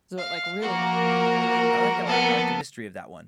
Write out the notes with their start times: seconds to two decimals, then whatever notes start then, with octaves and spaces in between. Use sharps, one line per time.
0.17 F5
0.62 F3 A#3 F#4 A#4
2.06 B3 A4